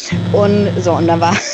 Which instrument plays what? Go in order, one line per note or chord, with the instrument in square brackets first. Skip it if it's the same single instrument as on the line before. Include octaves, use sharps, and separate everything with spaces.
[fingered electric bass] G#2 B2 F3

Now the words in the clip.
Und so, und da war,